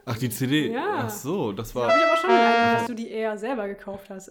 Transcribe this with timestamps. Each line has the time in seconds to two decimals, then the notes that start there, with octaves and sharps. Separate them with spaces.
1.89 E5
2.28 A#3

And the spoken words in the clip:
Ach, die CD. Ja. Ach so, das Da war. habe ich aber schon den Eindruck, Ach, dass du die eher selber gekauft hast.